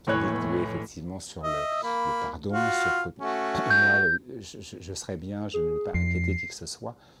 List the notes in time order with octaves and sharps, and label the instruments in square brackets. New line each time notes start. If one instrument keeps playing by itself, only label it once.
[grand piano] F1 A2 E3 A3 C#5 F#6
[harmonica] D#5 E5
A#3 B5
F4 F#4 F5
A3 C#4 F#4
[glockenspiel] G6
[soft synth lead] G#4
[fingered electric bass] F2 [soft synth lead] C7